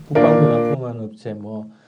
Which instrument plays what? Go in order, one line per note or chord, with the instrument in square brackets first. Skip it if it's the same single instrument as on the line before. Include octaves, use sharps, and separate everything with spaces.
[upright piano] A#2 A#3 D4